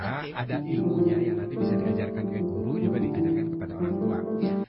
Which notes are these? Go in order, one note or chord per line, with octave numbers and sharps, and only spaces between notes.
D3
E3
G3
F3
E3
F3
A3
G3
G3
A3
G3
F3
A3
A3
F3
G3
D3
E3
F3
G3
A3
A3
G3